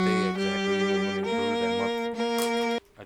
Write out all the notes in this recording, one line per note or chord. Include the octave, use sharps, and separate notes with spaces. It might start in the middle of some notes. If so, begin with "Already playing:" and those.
Already playing: F#3 F#4
G3 G4
A#3 A#4
A#3 A#4